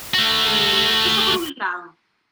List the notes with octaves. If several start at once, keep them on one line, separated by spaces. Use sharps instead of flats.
A3 F#4